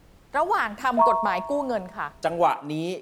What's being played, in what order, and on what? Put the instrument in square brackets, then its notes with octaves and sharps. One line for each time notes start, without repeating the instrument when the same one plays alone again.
[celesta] E5 A#5 C#6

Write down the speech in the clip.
ระหว่างทำกฎหมายกู้เงินค่ะ จังหวะนี้